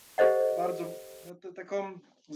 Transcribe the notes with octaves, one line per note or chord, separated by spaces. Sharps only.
G4 A4 C5 D#5 F#5